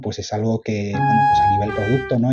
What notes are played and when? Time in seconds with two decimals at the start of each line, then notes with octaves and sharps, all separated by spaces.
0.94 C#3 C4 C#4 G#5
1.32 C#2 G2
1.68 G4